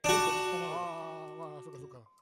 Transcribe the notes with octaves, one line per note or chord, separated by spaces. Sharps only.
D4 F#4